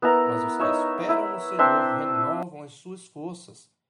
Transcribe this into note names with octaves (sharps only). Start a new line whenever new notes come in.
B3 E4 A#4 A#5
D#4 C#5 E5
E4
C4 D4 E5 C6